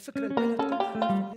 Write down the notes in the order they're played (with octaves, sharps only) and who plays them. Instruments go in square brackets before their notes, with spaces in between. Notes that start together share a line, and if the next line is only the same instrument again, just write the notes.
[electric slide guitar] C#4
C#4
[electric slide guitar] A#3 [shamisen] A#4
[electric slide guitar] C#4 [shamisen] A4
[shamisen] F4
G4
[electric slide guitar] A3
[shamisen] F4
[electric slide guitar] G3